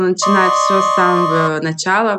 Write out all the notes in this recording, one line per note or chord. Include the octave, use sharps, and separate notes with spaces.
D5 D#5 C6 C#6